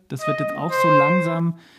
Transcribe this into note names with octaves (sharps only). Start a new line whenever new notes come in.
D#5
C5